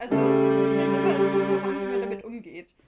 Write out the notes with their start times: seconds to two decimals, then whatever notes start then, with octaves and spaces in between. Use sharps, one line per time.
0.11 C#3 G3 A3 A4